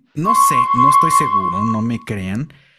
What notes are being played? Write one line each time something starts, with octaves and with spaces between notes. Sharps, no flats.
C6 C#6